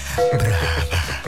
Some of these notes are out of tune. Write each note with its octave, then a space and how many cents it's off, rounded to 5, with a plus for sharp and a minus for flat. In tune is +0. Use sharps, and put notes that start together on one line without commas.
B4 +0 F5 +5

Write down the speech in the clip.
Brava.